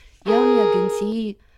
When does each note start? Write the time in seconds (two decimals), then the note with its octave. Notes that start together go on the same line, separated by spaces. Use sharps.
0.26 G#4 A#4